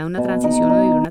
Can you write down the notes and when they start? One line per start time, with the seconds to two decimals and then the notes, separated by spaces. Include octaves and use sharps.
0.18 B2
0.44 D#4
0.69 D#4